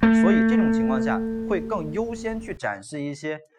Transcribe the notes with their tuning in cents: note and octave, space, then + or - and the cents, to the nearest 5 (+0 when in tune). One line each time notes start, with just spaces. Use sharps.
A3 +35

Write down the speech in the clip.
所以这种情况下，会更优先去展示一些。